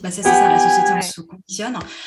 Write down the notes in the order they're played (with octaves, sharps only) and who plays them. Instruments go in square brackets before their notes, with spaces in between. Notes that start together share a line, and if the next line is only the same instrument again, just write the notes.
[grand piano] B3 G4 F#5 [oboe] G#5